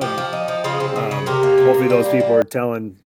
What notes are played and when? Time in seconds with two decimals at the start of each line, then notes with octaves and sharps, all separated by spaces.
0.01 F3 G4
0.18 F3
0.33 D#4
0.48 F3
0.64 C#3 F4 G#4
0.80 C4
0.96 C#3
1.11 C#3
1.26 C3 G4 A#4
1.43 A#3
1.58 C3
1.74 A#3
1.90 G3
2.06 A#3
2.20 G3